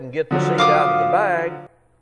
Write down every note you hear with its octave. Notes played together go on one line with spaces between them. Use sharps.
D3 F3 F#3
F5 D6 D#6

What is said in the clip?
and get the seed out of the bag